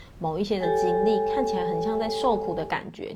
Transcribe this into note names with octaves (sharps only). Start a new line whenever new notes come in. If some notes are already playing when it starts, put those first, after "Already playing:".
G4 A4 C#5 G5 G#5